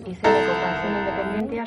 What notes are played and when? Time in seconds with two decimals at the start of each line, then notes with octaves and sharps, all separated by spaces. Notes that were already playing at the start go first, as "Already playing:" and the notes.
0.24 C2 A4 A#5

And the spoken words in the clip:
izeneko fanzin independentea